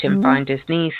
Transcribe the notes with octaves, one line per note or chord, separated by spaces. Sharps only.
G3
C4